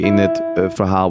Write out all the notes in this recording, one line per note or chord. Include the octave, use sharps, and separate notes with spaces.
E4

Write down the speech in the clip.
in het eh, verhaal